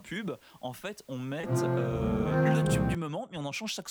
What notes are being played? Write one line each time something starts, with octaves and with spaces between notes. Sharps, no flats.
A2 C3 F3
G1 D2 A#3
D#3 F3 C4
C2 A#2 F#3 G#3 C4